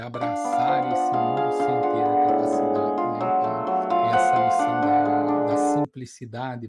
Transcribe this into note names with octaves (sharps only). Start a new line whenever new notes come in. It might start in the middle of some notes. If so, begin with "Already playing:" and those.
D5
D4 F5
B3
F5
F3
F#5
F3
G#3 F5
G#3 F5
D3 F5
F4 F#5
B3
A2
G#3
G#3
F4
F#3
A3
F#3
F4 F5
F3 F#5
F3 F5
D4 F#5
D3
G#3
D4
D3